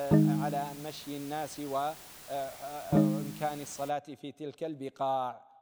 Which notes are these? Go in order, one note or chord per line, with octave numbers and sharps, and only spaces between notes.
D#3 G#3 D#4
D#3 G#3 D#4